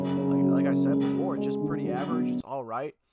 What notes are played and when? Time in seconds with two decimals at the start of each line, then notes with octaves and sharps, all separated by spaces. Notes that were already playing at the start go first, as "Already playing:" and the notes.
Already playing: F#2 C#3
0.17 C#3
0.41 F#3
0.65 C#3
0.89 G#3
1.13 F#4
1.37 G#3
1.61 D3
1.84 F#3
2.09 B2